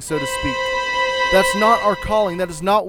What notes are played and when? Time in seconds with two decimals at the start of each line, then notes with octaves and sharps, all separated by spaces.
0.13 C5 B5